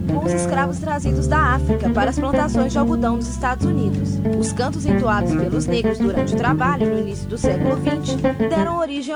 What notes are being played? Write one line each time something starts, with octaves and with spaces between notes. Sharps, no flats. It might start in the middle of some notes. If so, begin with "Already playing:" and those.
Already playing: G1 F2
D#3
F3
D2 C3
A3
A#3
A#3
C4
D4
C2 A#2 C4
A#3
A#3
A1 G2 D3
A3
C2 A#2 G3
F3
D#3
F3
D#3
F3
A3
A#3
G1 F2 C3 C4
A3
D#3
F3
A3
G1 F2 D3 C4
D4
C4
D4
C4
C4
A3
G3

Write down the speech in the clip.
com os escravos trazidos da África para as plantações de algodão dos Estados Unidos. Os cantos entoados pelos negros durante o trabalho no início do século XX deram origem